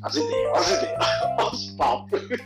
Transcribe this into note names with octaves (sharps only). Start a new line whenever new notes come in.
A#4
C5
D5
F5
E5
E5
E5
E5
F5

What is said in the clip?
As ideias, as ideias, os papos.